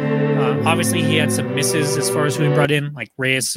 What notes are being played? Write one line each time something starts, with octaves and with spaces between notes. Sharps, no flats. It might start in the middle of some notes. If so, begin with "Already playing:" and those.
Already playing: D3 A3 C4
A2 F#3 C4
B2 G3 B3
D3 F#3 B3